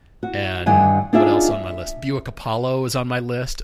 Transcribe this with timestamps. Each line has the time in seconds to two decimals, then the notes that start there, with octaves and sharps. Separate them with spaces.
0.23 F#4
0.66 G2 D3 D#3 G3 F#5 G#5
1.13 D4 D#4 F4 G#4 D5 E5
1.51 E5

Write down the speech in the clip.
and what else on my list? Buick Apollo is on my list.